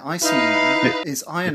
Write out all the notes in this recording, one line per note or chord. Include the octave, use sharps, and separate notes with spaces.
D#4 E4 B4 F5